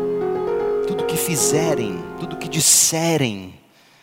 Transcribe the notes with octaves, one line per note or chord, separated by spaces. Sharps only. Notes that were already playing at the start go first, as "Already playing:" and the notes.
Already playing: C3 F3 G#3 G#4
F#4
G#4
A#4
G#4
A#4
C3 F3 G#3 G#4
F#4
F4